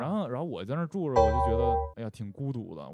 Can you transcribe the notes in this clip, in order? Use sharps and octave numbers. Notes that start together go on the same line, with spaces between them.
D2 A#4 C#5 G5 B5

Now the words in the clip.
然后然后我在那儿住着，我就觉得哎呀挺孤独的。